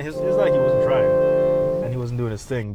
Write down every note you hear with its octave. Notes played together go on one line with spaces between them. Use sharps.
D3 F3 A3 G4 C5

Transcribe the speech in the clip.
His, it's not like he wasn't trying, and he wasn't doing his thing.